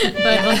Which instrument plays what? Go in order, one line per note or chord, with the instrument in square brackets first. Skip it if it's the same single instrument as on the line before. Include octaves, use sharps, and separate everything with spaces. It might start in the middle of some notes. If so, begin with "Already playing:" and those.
[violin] D5